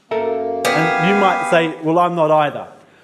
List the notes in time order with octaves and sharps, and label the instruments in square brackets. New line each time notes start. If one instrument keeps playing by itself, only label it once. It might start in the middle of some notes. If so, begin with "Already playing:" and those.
[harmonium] F#2 A#3 [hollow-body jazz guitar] A4 A#4 E5
[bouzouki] B3 [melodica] G4 F5 G#5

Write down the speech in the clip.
And you might say, well, I'm not either.